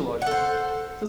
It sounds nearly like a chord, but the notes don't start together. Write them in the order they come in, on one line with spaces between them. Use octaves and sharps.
F#5 A4 C5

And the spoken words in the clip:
lógico. Vocês